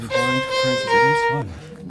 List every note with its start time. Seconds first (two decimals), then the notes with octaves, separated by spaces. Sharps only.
0.10 C5
0.50 C5
0.89 A#4